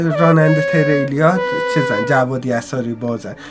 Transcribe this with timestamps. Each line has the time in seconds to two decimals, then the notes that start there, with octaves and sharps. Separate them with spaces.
0.11 E5
0.15 D5
0.41 C#5
1.34 B4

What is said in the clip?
راننده تریلیا چیزن جواد یساری بازن.